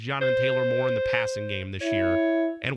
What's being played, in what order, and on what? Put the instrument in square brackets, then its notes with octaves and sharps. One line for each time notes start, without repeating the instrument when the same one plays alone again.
[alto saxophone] C5
[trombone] E4 [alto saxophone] C#5